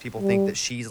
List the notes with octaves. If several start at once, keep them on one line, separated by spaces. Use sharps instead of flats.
G3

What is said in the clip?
people think that she's